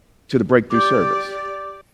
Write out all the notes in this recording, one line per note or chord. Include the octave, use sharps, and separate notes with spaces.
G4 D5 D6 G6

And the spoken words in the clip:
to the breakthrough service.